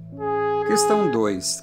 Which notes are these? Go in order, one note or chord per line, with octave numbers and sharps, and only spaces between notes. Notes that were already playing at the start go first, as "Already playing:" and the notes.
G#4
G#4